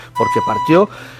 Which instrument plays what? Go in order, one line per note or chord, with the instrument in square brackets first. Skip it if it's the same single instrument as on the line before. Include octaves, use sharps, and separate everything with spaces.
[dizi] B5